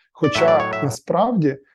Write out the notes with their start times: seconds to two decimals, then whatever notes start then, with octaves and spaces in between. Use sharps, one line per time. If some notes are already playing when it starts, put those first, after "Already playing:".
0.24 D5
0.35 A2 F#3 E5
0.48 D5
0.60 C#5
0.73 E5